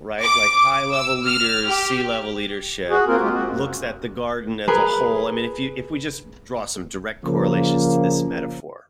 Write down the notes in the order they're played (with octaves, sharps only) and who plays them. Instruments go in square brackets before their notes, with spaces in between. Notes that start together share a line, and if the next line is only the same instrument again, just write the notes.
[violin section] D6
D6
E6
F6
G4
[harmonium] F#4 G#4
A#3 C4 F4 A#4
G#3 F4 G4
C4 F#4
F#2
[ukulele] G#4 A#4 B4
[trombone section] C#3 F3 A#3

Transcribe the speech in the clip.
right? Like high level leaders, C level leadership, looks at the garden as a whole. I mean, if you if we just draw some direct correlations to this metaphor,